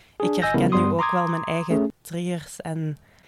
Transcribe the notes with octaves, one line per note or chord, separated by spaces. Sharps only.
D4 G#4
G1 D#5 G#5 E6 G6 A#6
C#3 E3 G3 B3 E4 A#4
G2 G3 B3 C6 D#6
A#5 C6 D6 D#6 G#6
A3 C#4 G#4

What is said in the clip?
ik herken nu ook wel mijn eigen triggers en